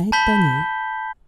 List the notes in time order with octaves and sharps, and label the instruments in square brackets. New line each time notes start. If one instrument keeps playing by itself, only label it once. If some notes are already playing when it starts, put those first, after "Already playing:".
[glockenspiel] A5 B5 G6 B6 G7